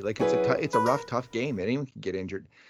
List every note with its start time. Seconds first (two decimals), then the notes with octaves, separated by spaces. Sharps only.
0.19 F#3 C#4 E4 G#4 B4
0.73 B4
0.86 A#4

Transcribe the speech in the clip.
Like it's a t- it's a rough, tough game. Anyone can get injured.